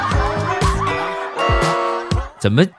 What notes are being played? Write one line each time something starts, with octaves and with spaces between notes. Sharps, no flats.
E4 G#4 D5
G4
D4 E4 B4
A#3 F4 C#5 E5 F5 C#6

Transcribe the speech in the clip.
怎么？